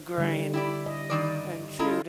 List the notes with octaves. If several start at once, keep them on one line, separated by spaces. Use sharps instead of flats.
D3 G3
E4 G4 D5
D#5
G2 D#3 D5
C#4 E4 F4 A4 D#5 A#5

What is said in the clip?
grain and chewed